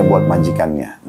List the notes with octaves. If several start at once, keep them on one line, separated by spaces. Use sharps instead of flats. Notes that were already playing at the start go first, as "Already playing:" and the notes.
Already playing: G#2 D#3 G#3 C5